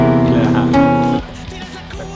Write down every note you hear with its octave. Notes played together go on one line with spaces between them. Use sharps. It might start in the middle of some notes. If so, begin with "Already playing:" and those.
Already playing: E2 C3 E3 A#3
C#4